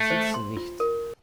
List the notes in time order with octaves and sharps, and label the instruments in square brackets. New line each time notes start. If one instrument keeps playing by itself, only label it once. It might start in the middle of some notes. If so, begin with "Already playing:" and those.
Already playing: [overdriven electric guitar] A3
[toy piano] C5
C6
F4
A#4